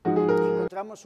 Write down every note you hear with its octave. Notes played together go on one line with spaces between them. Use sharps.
G#2 F3 G#3 F#4
G#4
A#4